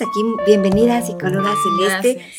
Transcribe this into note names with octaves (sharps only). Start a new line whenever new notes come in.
C#6
D5
F3
D3
D6